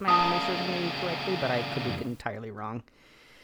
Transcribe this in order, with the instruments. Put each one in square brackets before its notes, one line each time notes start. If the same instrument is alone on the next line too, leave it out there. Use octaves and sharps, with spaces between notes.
[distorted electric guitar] A#2 C#3 [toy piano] A5 D#6